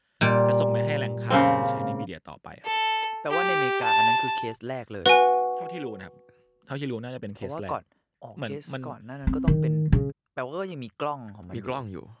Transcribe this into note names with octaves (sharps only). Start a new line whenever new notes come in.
A#2 G3
C#3 A#3 C4
A4
G4
A5
F#4 B4 G#5
C4
D#3
C#3